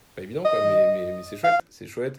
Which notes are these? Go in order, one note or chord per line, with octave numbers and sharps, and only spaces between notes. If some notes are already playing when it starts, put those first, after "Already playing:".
D#5
F5